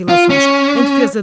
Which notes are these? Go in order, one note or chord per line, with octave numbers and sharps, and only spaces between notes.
F4
C#4